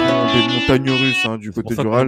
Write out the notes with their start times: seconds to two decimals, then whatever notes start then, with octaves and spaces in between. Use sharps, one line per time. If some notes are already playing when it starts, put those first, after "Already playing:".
Already playing: B3 E4 B4
0.08 C#4
0.27 D4
0.48 D4
0.88 F#4